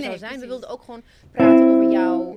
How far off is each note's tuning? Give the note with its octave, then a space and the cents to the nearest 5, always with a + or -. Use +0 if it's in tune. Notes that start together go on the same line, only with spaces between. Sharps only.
C4 +0 E4 +10